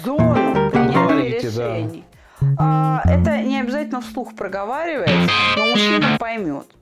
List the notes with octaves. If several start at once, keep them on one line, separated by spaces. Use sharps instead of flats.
E2 A#2
A3 C4 G4
D2 G3 A#4
C#2 A#3 G4 F#5
B1 F3 C#4 F4 A#5 C6
C#4 D#4 E5
C#3
D#3
F2
A3
B1 F2
C5 D#5
D5
G#3
D2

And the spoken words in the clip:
Зону принятия Обговорите, решений. Да. Это не обязательно вслух проговаривать, но мужчина поймет.